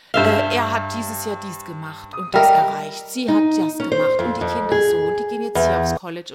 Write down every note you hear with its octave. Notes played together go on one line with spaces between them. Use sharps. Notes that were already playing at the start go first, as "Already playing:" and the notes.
G2 C5 E5 F5 G7
D#6
G3 A#4 D#5 E5
D#4
C#4
C5
F2
F2
G#4
E2